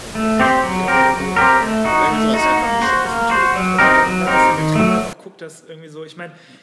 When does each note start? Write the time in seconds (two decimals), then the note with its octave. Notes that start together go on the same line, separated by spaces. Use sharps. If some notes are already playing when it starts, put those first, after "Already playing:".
0.15 A3
0.40 C4 G4 C5
0.64 F#3
0.88 C4 G4 A#4
1.12 F#3
1.36 C4 G4 A#4
1.60 A3
1.85 D#4 F#4
2.09 A3
2.34 D#4 F#4
2.57 A#3
2.82 F#4 C5
3.06 A#3
3.30 F#4 C5
3.54 F#3
3.78 C4 D#4 G4 A#4
4.03 F#3
4.27 C4 D#4 G4 A#4
4.51 D#3
4.75 F#3 A3